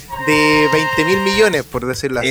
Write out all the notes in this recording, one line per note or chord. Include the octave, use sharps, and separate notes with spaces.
C5 A#5